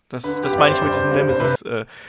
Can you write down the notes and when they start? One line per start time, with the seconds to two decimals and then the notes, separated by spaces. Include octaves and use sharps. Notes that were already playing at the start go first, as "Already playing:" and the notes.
0.24 D3 B4
0.43 G4
0.53 G2
0.58 D5
0.63 C5
0.82 G2 C5
1.11 G2
1.29 C5
1.40 C3 B4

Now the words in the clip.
Das, das meine ich mit diesem Nemesis, äh,